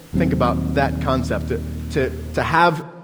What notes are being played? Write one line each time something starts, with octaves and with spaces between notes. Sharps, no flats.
D#1 D#2 F#3 C4